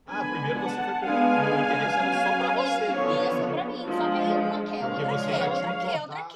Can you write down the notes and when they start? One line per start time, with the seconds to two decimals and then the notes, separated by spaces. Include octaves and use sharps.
0.10 D3 G#3 B3 D4 G#5 B5
0.57 F#5 A5
1.04 G#3 B3 D4 F5 G#5
1.98 F#3 C#4
2.92 F3 B3 D4 A4 C#5
3.86 F3 G#3 D4
4.79 F3 G#3 D4 C#5 F5